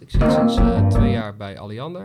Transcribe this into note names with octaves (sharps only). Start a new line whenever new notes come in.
D3
D#3 A#3
C4
A#3
F3 A#3
G2
G2 A#3